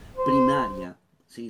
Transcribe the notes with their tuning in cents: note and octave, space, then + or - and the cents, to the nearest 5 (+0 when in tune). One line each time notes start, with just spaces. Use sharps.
C5 -20